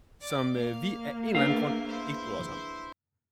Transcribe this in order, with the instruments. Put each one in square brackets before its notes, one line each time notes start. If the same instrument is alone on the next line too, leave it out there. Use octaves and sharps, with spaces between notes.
[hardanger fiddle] D5 D6
[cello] A#3 [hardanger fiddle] F5
[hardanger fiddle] A3 A#4 [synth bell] D4 G#4 B4 [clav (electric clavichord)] F5
[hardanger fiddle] E4 C5